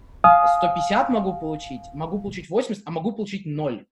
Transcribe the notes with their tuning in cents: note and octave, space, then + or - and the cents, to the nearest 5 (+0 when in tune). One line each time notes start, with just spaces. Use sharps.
F5 +0 G#5 +40 D#6 +0